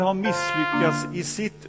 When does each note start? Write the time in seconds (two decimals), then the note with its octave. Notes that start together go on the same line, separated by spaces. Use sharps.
0.25 F4 C5 A5 G6
0.72 D3 A#3 D4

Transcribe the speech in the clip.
har misslyckats i sitt